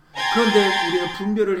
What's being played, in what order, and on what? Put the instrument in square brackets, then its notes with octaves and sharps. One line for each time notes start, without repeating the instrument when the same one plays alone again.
[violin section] G5 G#5 A#5 C6 G#6 A6